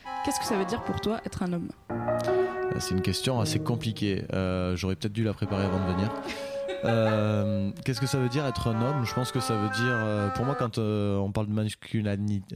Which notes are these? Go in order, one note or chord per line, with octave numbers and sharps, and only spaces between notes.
C4 G#5 B5
D#3 F3 A3 A#3 E4 F#4
F#3
G4
A#1
D#5
F#4
A2 D#3
D3 G#3 A3 C#4
C#5
C#4
F4
G3
A4
C4
C5
C4
B3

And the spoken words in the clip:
qu'est-ce que ça veut dire pour toi être un homme? C'est une question assez compliquée. Euh, J'aurais peut-être dû la préparer avant de venir. Euh, Qu'est-ce que ça veut dire être un homme? Je pense que ça veut dire, euh, pour moi, quand euh, on parle de masculinité,